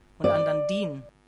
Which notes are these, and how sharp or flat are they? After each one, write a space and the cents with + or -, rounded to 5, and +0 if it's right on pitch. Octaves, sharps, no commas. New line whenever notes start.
D5 +15